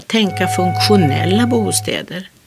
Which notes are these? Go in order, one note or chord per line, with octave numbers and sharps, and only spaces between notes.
G#2 F#5